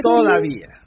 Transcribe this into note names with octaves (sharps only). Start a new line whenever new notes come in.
E4
D#4
G#4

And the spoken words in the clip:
todavía,